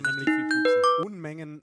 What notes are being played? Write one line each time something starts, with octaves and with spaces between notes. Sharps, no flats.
F#6
D#4
G6
B4
D6